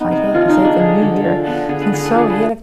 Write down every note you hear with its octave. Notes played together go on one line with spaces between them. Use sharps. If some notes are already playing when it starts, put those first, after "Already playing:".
Already playing: G#3 B3 D#4
C3
F3 F4
D#4
G#3
D4
D3 G#4
D3
F3
B3
D3 G#4
B4
D3 G#4
B4
F3 G#4
B4